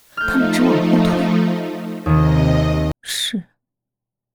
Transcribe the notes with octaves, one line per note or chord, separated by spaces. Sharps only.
F3 A3 D#4 F6 G6
D#2 C3 D#3 D#5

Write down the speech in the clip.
他们只往后退。是，